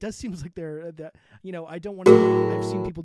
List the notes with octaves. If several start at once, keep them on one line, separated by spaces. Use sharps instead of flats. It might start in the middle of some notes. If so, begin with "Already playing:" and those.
A2 F#3 E4 F#4 G#4 A#4